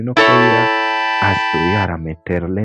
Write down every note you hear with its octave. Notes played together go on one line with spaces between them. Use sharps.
E4 A4 C#5 G5 A5 B5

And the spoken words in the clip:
uno que ir a, a estudiar, a meterle